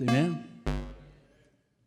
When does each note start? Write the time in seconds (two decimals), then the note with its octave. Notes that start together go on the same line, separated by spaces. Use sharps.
0.08 A#3
0.67 G1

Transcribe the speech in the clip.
Amen.